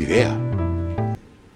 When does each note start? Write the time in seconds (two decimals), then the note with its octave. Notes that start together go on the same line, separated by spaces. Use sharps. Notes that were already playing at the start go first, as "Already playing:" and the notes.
Already playing: D4
0.11 E4
0.18 A2 D4
0.38 B2
0.53 G2
0.58 F2 E4
0.98 A2 G4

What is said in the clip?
idea.